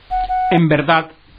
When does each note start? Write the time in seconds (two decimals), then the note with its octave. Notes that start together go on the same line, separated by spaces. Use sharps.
0.11 F#5
0.29 F#5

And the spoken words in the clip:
En verdad,